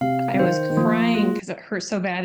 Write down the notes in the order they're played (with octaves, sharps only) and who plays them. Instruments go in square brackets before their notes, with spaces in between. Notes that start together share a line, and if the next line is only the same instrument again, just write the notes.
[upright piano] C3 [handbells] F5
[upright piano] C3
[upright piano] D#3 [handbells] C5
[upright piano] D#3
[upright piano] F3 [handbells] A#3
[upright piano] G#3 [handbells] F4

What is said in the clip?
I was crying because it hurt so bad.